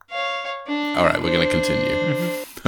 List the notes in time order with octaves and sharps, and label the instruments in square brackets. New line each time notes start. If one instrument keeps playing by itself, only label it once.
[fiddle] C#5 F5
D4
D4 C5